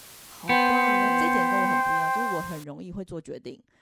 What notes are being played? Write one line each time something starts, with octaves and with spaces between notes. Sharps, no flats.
B3 C5 G5